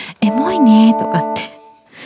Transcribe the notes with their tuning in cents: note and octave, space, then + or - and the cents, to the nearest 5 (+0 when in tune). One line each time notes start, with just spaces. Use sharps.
A3 +5 D4 +15